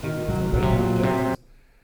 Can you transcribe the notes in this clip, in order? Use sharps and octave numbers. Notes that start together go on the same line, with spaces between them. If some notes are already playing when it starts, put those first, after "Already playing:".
D#3
C3 F#3
A#2 F#3
C3
A#2
F#3
C3 C4